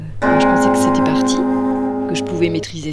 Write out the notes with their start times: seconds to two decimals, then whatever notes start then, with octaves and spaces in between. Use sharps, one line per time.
0.22 A#2 G#3 C4